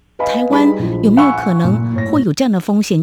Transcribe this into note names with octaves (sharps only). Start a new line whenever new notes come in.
B4 D#5 F5 G#5 B5
G3 D#4 G#4 B5
A#1 F3
F#5 G#5 B5 C#6 E6
A#2
A2 A#6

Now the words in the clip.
台湾有没有可能会有这样的风险？